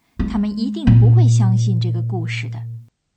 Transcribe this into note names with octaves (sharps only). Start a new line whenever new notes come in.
G#3
A#2